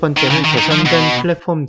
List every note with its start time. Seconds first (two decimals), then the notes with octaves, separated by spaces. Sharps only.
0.17 D#3
0.30 C#3
0.44 D#3
0.58 D#3
0.71 F3
0.85 B2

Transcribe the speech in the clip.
번째는 개선된 플랫폼